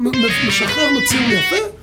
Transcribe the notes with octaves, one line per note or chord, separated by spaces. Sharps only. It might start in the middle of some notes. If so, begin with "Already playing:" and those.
C5
C#5 D#5
G3
B4
G#2 A#3
F#4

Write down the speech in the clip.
משחרר לו ציור יפה,